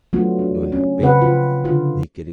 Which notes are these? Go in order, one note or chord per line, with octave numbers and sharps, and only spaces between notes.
F#3 A3 B3 D4 F4 F#4
D4
C#4
C#3 C4 B4 F#5
F4
D3 F4